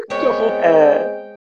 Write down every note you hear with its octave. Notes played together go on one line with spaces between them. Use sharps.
G#3 B3 C4 A#4 C#5 G5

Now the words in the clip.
que horror. É,